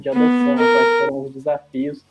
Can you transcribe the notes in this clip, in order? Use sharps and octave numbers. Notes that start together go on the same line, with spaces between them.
B3
A#4